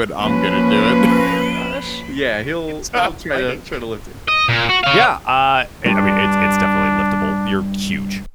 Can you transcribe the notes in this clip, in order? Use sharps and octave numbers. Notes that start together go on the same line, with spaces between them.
F3 A#3 C#4 B4
D#5
A#2
F#4
C#5 F5
G2 D4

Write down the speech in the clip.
it, I'm going to do it. Oh my Gosh. Yeah, he'll. I'll try to try to lift it. Yeah, uh, I I mean, it's it's definitely liftable. You're huge,